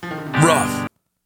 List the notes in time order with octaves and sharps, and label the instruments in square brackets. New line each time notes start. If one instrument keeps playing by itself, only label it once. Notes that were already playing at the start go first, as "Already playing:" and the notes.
[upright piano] F3
D#3
D3
C3
[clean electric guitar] G2 D3 G#3 D4 G4 [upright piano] B2
[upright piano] B2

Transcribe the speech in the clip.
Rough!